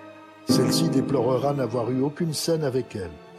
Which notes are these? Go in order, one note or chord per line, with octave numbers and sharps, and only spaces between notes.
C3 D#3 E3 A3 C4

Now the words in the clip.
Celle-ci déplorera n'avoir eu aucune scène avec elle.